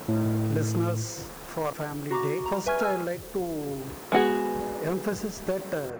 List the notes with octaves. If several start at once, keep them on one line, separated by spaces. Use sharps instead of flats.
A2
F#4 A#5 C#6 D6
A#5
B4 E5 G#5 C#6 F6 G#6
G#5 E6 F6
G#3 B3 F#4 G#4